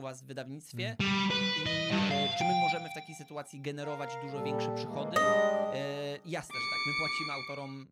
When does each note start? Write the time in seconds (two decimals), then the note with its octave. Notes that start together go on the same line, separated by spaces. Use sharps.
1.00 G3
1.31 B4
1.66 D#5
1.91 G2
2.11 F5
2.41 G5
3.81 A#4 F5
4.31 A#2 G3 A4
4.83 E3 G#3 A#3
5.16 G3 G#3 D4 D#5
6.51 D6 C#7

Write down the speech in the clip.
Was w wydawnictwie. Mhm. I e, czy my możemy w takiej sytuacji generować dużo większe przychody? E, jasne, że tak. My płacimy autorom